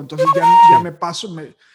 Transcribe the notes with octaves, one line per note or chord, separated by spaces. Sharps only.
C5
C#6
C#5
A#5